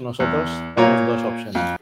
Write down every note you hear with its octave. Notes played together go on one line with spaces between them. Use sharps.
E2
A#2 A#3 F4 C#5 A#5
F2